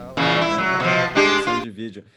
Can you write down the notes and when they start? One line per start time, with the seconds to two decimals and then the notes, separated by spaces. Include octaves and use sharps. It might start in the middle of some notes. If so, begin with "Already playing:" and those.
0.17 A#2 C#3 E3
0.41 E4
0.58 F#3
0.80 B2 F3
1.15 G#3 D4 G4
1.47 F4